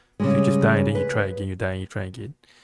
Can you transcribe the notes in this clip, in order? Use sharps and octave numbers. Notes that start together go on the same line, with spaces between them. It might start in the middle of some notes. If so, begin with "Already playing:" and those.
C#3 G3 G#3
B4